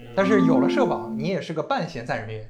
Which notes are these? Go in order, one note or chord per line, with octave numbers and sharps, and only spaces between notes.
C4 D6
A3
F4
A3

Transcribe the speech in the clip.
但是有了社保，你也是个半闲散人员。